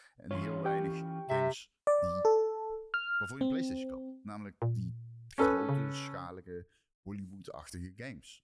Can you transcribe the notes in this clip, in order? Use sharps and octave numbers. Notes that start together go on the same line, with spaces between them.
E3 C#4 F4 C#5 C6
G4 G5 C#6
C3 E5
D5
A4
F6
C4
A#2
C#4 A4 B4
C#3